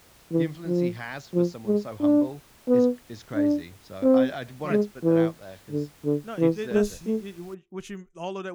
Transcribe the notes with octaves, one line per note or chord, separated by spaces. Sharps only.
E3
F3
F3
G#3
D4
B3
D4
C4
G#3
E3
D3
D3
E3
G#3
A3